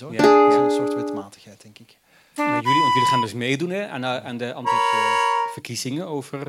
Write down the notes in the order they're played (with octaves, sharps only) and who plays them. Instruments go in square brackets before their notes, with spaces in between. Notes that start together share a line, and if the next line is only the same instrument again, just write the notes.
[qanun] D4 G#4
[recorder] D4
B5
[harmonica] A#4 C#5 B5